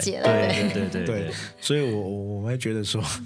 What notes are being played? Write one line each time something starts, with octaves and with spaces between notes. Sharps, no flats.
G3 G#3 B3 A#4 E5